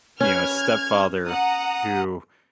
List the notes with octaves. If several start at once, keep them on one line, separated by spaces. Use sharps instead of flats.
C#4 B4 F6 G#6
F#5 A#5 D#6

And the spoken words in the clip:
you know stepfather who